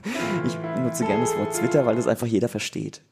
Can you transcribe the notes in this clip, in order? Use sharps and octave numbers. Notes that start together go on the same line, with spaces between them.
E4
A2 E3 F4
E4
A4
G#4
F4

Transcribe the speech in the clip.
Ich nutze gerne das Wort Twitter, weil das einfach jeder versteht.